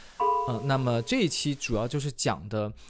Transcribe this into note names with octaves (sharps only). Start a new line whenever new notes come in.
G#4 A4 F5 B5 C6